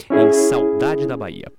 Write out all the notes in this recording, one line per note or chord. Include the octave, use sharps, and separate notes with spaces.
C#4 E4 G#4